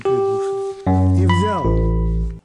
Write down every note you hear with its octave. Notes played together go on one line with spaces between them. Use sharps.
G4
F#2
B5
A1